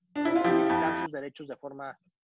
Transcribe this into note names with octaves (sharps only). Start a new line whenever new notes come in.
D4
E4
F4
F3 E4 G4
F2